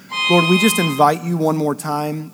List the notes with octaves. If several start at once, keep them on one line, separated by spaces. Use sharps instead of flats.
C6 D#6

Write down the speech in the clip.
Lord, we just invite you one more time.